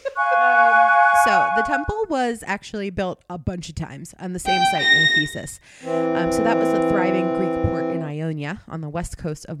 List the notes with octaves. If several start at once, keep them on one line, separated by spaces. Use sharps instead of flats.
F5 G#5 C#6 F#6
G5
A#6
E3 C4